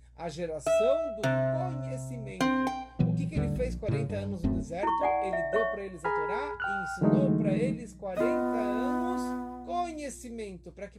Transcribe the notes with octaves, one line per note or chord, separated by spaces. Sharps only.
E5
C3
C4
G5
A#2 E3 F#3 B3
A1 D#2 D3 G3
A#1
A2 C#3
G2
D1 F#2 A3 C4
E4 C#6
D5 F#5 G#5
E5
C#5 E5 C#6
G#4 G#5 A#5 B5 F6
G5 F6 F#6
D3 E3 F#3 G#3 A3 D#4
B3 F4 D#5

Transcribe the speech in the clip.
a geração do conhecimento. O que, que ele fez 40 anos no deserto? Ele deu para eles a Torá e ensinou para eles 40 anos conhecimento, para que